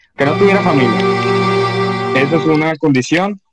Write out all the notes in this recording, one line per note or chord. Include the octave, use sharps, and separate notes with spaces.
A#2 F#3 G4